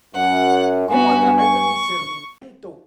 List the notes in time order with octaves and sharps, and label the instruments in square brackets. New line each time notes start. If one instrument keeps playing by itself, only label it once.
[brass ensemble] F#2 [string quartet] F#5
[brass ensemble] G2 G#5 [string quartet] B3 F#4
[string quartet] C#6